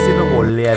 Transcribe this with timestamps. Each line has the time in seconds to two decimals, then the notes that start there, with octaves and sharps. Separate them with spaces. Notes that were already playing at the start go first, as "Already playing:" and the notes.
Already playing: D#2 D3 F#3 A4 B4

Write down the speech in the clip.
sido goleado.